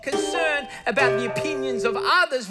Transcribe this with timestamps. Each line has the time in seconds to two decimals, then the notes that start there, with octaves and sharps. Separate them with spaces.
0.12 D#4 G4 G#4 G5
0.33 B4 F#5 C6
0.99 C3 D#5 E5
1.27 D#5 A5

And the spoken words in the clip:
concerned about the opinions of others